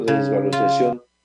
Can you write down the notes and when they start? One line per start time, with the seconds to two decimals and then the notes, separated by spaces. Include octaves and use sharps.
0.08 C#3
0.53 F4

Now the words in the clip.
de desvalorización